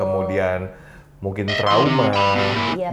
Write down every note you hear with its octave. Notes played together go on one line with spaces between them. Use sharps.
D#5 E5
E3 C6
C3
G5 B5
B2 G3
A#2 E4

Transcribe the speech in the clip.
kemudian mungkin trauma, iya.